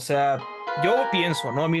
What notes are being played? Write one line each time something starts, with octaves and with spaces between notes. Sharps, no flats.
D#5
G#4 C6
F4 B4 F5
G4 A#4 G#5 A#5
B5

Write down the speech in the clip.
sea, yo pienso, ¿no? A mí